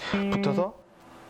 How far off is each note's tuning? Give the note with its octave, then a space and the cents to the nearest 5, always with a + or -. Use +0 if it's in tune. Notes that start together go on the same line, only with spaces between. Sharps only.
G3 +25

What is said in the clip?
붙어서